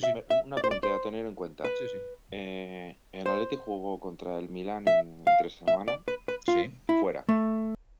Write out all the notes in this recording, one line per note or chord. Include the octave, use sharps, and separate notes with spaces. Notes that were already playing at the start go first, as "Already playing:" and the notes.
E5
E5
D5
C5
D5
C5
B4
C5
E5
F5
E5
D5
B4
B4
F4
E4
A3